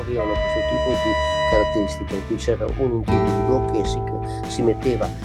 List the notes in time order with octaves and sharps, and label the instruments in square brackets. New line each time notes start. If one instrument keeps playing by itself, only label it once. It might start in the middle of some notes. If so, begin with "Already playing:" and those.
[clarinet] D#5 [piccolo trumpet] B5
[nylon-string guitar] A2 G4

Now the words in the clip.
avevano questo tipo di caratteristiche, in cui c'era un individuo che si, si metteva